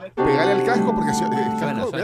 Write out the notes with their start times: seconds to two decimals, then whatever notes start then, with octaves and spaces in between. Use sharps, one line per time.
0.17 C3 D4 D#4 F#4 G4 A4
0.43 F#5 G#5
0.74 D3 G3 A3
1.08 F#5
1.33 F#5 E6